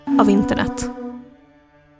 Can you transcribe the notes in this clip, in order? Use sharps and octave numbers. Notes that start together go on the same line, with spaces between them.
B3 C#4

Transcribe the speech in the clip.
av internet.